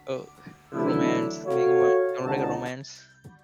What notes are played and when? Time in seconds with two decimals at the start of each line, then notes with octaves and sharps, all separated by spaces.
0.74 D3 E3 F#3 A3 D4 E4
1.45 F#4 A4 C#5 F5
2.24 C#2 D3 D#4 A5